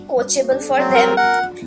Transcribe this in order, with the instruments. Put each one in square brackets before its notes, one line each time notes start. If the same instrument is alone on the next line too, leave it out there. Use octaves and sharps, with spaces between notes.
[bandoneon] F#3 C4
[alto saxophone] A#4
[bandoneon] A#4 [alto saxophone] F#5